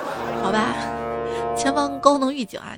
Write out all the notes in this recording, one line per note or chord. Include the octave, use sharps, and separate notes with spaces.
D2 A#2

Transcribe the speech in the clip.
好吧，前方高能预警啊！